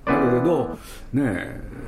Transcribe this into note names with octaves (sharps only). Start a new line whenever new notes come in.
E3 B3 B4 C5 D5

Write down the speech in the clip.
だけれどね